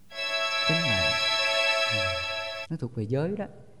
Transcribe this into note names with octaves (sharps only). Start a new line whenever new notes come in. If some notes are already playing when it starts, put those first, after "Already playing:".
C#5 E5 A5 E6 G#6 D7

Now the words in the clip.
chánh mạng. Ừ. nó thuộc về giới đó.